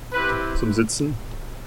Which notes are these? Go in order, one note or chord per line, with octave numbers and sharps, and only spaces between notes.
C4 E4 G4 B4